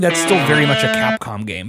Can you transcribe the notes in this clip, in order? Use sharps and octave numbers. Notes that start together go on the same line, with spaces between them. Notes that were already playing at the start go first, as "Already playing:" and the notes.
E3 E4
C#3 C#4
A#2 A#3
A3
A3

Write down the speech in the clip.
That's still very much a Capcom game.